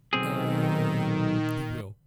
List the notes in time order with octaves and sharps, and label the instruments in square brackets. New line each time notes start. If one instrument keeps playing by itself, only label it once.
[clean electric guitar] B1 C4 G#4 [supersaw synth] D#3